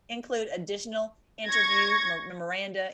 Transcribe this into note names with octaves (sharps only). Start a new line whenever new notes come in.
C#6 G#6 A#6